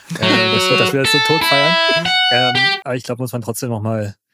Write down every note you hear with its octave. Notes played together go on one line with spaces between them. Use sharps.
F#3
A4
E4
F#5
G4